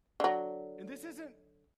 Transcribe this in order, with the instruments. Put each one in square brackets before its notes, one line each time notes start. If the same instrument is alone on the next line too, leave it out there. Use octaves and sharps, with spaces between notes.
[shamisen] D3 F#3